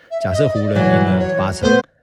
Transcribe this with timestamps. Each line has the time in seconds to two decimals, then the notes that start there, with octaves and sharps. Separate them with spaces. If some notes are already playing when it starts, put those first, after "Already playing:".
0.11 E5
0.33 D#5
0.53 D5
0.75 E3 F#3 C#5
1.19 C#5
1.62 A3 B3 C5